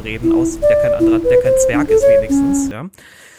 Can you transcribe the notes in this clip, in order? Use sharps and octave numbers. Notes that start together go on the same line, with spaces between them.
E4
D5
E4
B4
C5
D4
A4
C#5
C#4